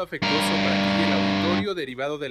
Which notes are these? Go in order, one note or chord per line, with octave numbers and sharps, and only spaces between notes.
G2 A#4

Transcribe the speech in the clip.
afectuoso para ti y el auditorio derivado de